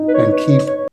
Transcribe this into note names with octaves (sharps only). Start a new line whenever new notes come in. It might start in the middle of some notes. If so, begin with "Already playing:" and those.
Already playing: D#4
B4
C#5
B4
C#5
C#5